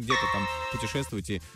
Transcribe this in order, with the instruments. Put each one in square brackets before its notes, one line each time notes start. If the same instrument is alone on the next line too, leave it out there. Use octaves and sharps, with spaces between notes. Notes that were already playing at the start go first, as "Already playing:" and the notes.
[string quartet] C5 A#5 E6 [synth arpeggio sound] C#6 A6 A#6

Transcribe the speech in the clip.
где-то там путешествуете